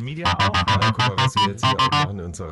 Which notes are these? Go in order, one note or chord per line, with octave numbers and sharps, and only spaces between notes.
F2
G2
F2
G2
A2
B2
C3
G3
C3
C3
D3